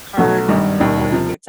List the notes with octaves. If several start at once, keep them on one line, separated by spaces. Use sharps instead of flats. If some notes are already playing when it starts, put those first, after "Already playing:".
B1 B2 F#3 A3
G#1 G2 D#3 G3
E1 D#2 D#3 G3
C3 F3